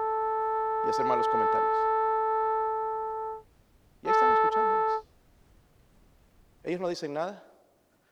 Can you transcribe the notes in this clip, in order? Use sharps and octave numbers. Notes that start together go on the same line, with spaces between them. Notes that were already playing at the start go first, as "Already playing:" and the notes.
Already playing: A4
A4
A4